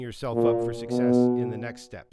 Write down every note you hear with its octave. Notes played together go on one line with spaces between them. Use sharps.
A#2
B2